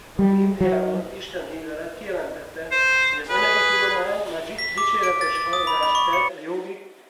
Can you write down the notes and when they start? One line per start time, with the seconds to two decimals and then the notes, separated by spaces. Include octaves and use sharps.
0.19 G3
0.61 F#3
2.71 C5
3.29 G#4 B4
4.59 B6
4.78 D6
5.03 D7
5.21 A6
5.35 A6
5.53 D#6
5.67 B5
5.83 B5
5.95 C#6
6.13 C#7